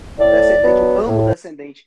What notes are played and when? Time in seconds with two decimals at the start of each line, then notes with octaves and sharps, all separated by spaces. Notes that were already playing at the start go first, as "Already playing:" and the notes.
0.19 A2 D5
0.63 F#3 B3 D4
1.07 A2